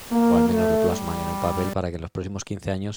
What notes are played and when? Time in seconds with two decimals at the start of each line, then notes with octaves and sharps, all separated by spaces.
0.12 A#3
0.50 A3
0.87 G3